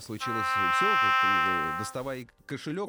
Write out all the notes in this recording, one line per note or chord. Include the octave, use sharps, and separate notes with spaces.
C4